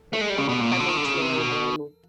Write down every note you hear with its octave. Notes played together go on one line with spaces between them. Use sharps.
A3
G#3
G3
C#3
B2
A#2
B2
D3
D#3
D3
C#3
C3
B2